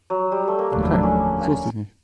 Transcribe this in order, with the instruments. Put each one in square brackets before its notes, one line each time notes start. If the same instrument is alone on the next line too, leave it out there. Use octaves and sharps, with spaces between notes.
[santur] F#3
G3
A3
A#3
[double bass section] F1 D#2 D3 F#3 A3 [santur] D4
[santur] E4
D4
C#4